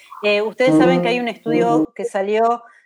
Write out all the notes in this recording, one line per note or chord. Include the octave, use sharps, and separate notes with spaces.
D#3
F3
D#3
F3
D#3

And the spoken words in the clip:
Eh, ustedes saben que hay un estudio que salió,